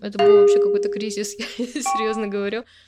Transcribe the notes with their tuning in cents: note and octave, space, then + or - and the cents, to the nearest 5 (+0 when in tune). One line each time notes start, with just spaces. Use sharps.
G#4 -35 F5 +0
G5 +0 C#6 +10